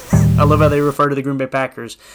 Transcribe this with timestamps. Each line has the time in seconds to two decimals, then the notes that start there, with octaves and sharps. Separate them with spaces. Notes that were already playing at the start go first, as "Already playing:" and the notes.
0.13 D1 A2 D#3 G3